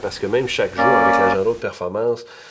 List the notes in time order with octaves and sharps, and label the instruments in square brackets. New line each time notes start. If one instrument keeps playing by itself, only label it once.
[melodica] A#3 C#4 D5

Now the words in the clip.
parce que même chaque jour, avec l'agenda de performance,